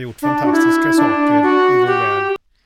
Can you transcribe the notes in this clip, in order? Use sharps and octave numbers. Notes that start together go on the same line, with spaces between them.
D4
F#4
E4
D4
F#4
G4